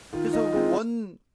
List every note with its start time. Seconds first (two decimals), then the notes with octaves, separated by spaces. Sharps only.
0.13 D#3 F4
0.33 D#4
0.53 G#3 C4 F4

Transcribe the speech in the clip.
그래서 원